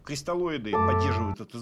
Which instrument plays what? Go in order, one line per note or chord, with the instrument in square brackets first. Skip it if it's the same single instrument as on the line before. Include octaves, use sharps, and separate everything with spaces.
[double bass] F#2 A3 [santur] A4 D6